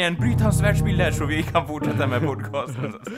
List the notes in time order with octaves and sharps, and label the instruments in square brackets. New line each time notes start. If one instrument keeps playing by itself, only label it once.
[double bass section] A1 D#3 [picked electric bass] F#2 B2
[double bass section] G#2 [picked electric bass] D4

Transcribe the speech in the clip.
igen. Bryt hans världsbild här så vi kan fortsätta med podcasten.